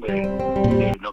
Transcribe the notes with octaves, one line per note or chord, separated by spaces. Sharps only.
G3
C4
C4
G3
A#2
G3